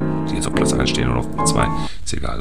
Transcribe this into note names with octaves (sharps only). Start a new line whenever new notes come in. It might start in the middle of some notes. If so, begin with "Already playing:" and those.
Already playing: F#2 D#3 A3 C4
F#2 D#3 A3 C4
E2 D#3 A3 C#4 G#5 C6
A5 C#6